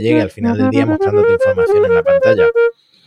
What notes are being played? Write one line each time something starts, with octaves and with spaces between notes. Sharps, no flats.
D#4
A#3
C4
C#4
D#4
G4
G#4
A#4
C5
A#4
G4
G#4
C5
A#4
C#5
C5
A#4
A#4